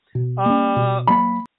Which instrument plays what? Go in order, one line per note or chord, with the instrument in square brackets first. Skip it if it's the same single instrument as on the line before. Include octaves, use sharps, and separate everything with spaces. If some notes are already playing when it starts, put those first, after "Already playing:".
[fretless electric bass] B2
A#3 C#4
B2
[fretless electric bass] F#3 A#3 [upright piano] B5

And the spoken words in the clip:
uh,